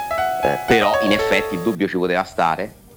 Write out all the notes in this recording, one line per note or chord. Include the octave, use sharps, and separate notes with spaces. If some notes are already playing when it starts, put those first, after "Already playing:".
Already playing: G#5
E5
F#5
G#5
F#5
D#5
C#5
C#5
A4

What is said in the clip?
Eh, però in effetti il dubbio ci poteva stare